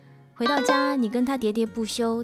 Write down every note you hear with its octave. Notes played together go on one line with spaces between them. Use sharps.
G4
B4
C5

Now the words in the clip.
回到家，你跟他喋喋不休。